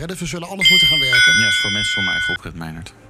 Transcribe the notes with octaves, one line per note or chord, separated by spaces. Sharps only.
C7 G7
F#6 C#7